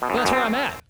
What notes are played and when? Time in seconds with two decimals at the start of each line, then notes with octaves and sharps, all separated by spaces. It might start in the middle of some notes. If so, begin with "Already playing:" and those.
0.02 B2
0.10 F#2
0.17 D#3
0.25 F#2
0.33 C4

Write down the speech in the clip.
But that's where I'm at.